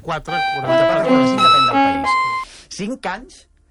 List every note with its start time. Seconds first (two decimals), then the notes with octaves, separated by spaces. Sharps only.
0.30 G5
0.66 E4
1.04 C4
1.40 E6
1.73 C#4
2.06 C6